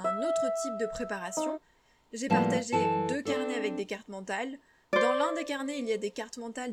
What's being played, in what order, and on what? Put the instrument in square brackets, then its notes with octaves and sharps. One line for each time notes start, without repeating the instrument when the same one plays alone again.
[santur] E5
D#4
[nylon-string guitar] A2 F3 G3 A#3 B3 A5
F#2 E3 A4 A5
C4 D4 A4
[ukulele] C5 D5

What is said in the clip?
un autre type de préparation, j'ai partagé deux carnets avec des cartes mentales. Dans l'un des carnets, il y a des cartes mentales